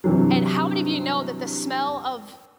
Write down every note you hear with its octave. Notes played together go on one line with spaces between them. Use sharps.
G2 C3 E3 F#3